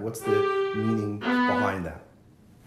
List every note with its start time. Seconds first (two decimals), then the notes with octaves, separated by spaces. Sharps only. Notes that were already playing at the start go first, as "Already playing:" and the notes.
0.24 G4
1.24 B3